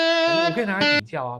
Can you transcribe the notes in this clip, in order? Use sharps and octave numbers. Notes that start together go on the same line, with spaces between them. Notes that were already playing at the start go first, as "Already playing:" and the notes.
Already playing: E4
D4